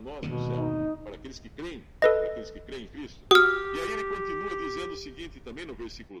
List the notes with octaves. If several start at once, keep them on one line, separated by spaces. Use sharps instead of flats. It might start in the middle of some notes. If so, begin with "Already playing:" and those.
G#1 D#2 B2 D3
D#4
A4 B4 D#5
F#4 G4 D#6 F6